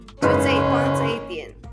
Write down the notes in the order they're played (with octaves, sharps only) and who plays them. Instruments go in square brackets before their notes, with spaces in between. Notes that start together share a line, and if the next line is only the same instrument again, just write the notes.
[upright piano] F#1 G#2 B4 [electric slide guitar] C#3 [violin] C#4